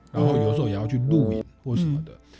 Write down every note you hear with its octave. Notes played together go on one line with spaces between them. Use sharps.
D3
A2